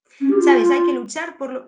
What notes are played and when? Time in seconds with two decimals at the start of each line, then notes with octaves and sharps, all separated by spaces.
0.21 C#4
0.31 G4
0.40 F4